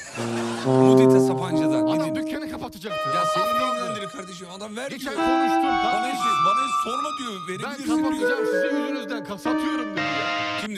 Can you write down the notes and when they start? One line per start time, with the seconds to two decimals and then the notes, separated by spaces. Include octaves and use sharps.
0.17 A#2
0.66 C3
1.51 D#4
2.90 D#5 D#6
5.15 E4 G5
5.66 F#5 C#6
6.20 D6 E6
6.89 D#6
7.85 D#4
8.20 B4
8.37 A4
8.52 C#5
8.70 D4
9.45 D#4 D5
9.97 D#4 C5 F5 A#6